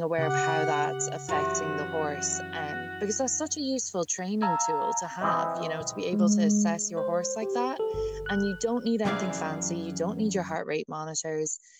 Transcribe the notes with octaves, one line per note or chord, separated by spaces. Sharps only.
C#3 G4 F#5 D6
F#2 E3 E4 F#4 G4 E5
F5 A5 A#5 E6 G#6
E3 C4 D#5
G#3
C5
G4
A4
G1
F#6
F#2 E3 G#4 D5 F5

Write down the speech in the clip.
aware of how that's affecting the horse. Um, because that's such a useful training tool to have, you know, to be able to assess your horse like that. And you don't need anything fancy. You don't need your heart rate monitors.